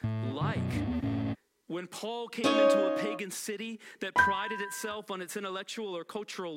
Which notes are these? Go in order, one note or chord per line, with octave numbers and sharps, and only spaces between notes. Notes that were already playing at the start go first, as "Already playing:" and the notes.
A2
G#2 D3
F#2 B2
D#2 G#2 F#3 D4
D#2 B3
F#1 A2 A3 C#4
C#4 D#4 F4 C#5 D#5
B5 G6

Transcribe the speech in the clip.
like when Paul came into a pagan city that prided itself on its intellectual or cultural